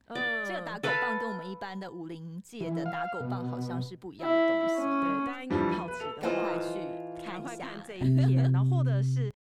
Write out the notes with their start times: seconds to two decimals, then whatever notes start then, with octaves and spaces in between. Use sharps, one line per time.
0.15 D5
0.83 A4 B4 F5
2.60 E3
2.86 F5
3.20 B2
4.21 E4
4.77 C#4
5.50 F2 E3 F3 G3 D4
5.72 D#7
5.88 B4
6.00 A4 F7
6.23 E3 F4 A4 C5 D#5
8.01 C3